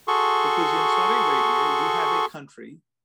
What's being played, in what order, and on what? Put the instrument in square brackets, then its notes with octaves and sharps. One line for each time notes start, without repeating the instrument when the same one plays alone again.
[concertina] F#4 G#4 A4 C6 C#6